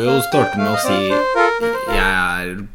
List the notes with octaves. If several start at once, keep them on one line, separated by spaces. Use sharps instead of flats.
A#3 F5
D4 G4 G5
A3 F5
D#5
C4 F4 D5
D4 C5
F4 A4 A#4
A#3 A#4
C5
F4 A4 A#4